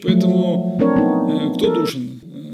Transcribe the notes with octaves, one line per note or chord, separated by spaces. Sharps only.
F3 F#3 A3
A3 C4 D4 A#4 C#5
B3 D#4
A4 A#4